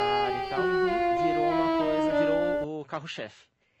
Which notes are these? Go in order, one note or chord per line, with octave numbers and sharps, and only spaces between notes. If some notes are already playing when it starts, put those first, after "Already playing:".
Already playing: G#4
G4
F#4
F4
F4
E4
D#4
D4